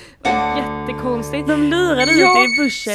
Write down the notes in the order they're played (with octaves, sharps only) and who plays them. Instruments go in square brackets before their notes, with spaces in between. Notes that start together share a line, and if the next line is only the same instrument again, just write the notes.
[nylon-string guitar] D2 D3 F#5
[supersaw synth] C#7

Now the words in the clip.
det var jättekonstigt. De lurade ut Ja, i buschen.